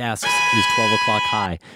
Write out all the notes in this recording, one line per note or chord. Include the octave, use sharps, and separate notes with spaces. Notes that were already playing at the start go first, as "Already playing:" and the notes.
G#5 B5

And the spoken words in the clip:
asks, is 12 O'Clock High